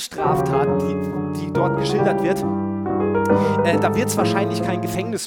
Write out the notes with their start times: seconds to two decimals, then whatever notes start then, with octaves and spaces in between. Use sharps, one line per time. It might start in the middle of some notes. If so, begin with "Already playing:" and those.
0.18 G4
0.24 D#2 C#3 F3 F#4
0.38 G4
0.53 G#4
0.67 F#2 D3 F#3
1.11 F#2 D3 F#3
1.55 C#2 C#3 E3 G3 A#4
1.77 G#4
1.89 F#4
1.98 C#2 C#3 E3 G3 G4
2.42 G2 E3 G3
2.85 G2 E3 G3 F#4
3.00 G#4
3.14 A#4
3.29 G#2 D#3 G3 B4
3.44 A#4
3.59 B4
3.73 G#2 D#3 G3 A4
4.17 A2 F3 G#4
4.60 A2 F3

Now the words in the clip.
Straftat, die, die dort geschildert wird, äh, da wird es wahrscheinlich kein Gefängnis